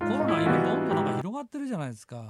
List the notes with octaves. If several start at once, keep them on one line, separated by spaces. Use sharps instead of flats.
G#2 F4
D#4
E4
F4
E3 G3 B3 F#4
G#2 G4